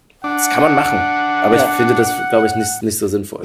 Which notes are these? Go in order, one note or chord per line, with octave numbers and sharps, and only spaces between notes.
D4 F#5